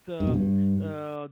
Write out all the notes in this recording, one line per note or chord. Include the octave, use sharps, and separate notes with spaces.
G2
B2
G2